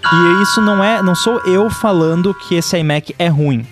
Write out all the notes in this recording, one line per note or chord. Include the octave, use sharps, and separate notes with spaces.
B5 C#6 F6 F#6 G#6 F#7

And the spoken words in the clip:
E isso não é, não sou eu falando que esse iMac é ruim.